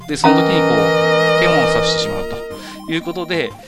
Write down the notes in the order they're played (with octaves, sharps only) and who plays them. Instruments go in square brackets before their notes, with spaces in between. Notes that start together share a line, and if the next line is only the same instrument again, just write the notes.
[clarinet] E3 [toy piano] C#4 A#5 [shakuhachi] A#4 [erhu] D#5